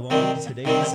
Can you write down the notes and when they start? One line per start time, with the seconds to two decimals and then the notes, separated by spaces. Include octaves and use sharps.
0.10 C3 D#3 G3 C4
0.65 C3 D#3 G3 C4